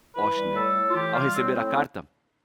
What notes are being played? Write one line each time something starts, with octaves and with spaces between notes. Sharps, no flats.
E3 B4
G3
A2 A4
A2
F4
E3 G4
G3 F4
A2 C4
A2 C4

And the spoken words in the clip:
Oshner. Ao receber a carta,